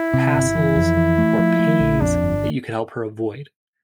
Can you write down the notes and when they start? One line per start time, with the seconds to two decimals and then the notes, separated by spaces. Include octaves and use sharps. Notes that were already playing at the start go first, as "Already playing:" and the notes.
Already playing: E4
0.13 C3
0.35 G1
0.55 E3
0.76 F2
0.97 E3
1.18 A3
1.39 F3
1.59 A3
1.80 A#1
2.01 F2 D4
2.22 G1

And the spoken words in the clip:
hassles or pains that you can help her avoid?